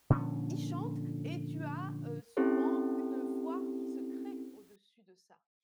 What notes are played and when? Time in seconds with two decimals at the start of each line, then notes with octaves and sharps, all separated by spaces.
0.10 A#2 D3 F3 C#4
2.37 C4 C#4 E4 G4 A4 C5